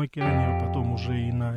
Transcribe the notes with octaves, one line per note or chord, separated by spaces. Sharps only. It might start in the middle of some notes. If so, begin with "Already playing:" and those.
F2 G4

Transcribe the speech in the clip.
океане, а потом уже и на